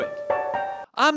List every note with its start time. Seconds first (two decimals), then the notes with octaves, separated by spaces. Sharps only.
0.02 D5
0.30 C#5 D5 F#5 A5 A#5
0.54 G5 A#5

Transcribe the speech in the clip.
it. I'm